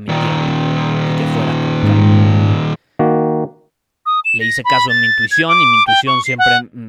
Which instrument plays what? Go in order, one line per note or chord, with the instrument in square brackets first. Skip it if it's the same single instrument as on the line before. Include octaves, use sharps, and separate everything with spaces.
[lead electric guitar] A#2 D#3
[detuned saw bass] G#2
[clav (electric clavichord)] D#3 A#3 F#4
[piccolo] D#6
E7
A#6
B5
A6
G#6
D6
G5
C#6
C7
F#5